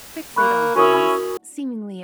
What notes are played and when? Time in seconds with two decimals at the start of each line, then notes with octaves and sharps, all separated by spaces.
0.36 A#3 B5 C#6 F#6
0.75 C#4 E4 F#4 A#4 C#5 D#6